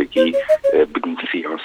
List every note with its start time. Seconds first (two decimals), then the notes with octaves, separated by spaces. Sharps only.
0.17 C5
0.33 C#5
0.49 D#5
0.64 C#5